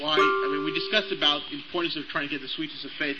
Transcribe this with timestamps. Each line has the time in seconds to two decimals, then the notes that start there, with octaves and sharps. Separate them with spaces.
0.17 G4 D6 F6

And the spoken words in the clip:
Why? I mean, we discussed about the importance of trying to get the sweetness of faith,